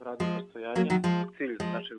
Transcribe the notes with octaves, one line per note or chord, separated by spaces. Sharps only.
F3 G#3
F#3 A#3
D#3 F#3
F3 G#3
F3 G#3